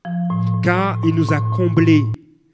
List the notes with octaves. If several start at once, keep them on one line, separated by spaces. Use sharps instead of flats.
F3
A2
A2
A2
A2
A2
A2
A2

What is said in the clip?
car il nous a comblés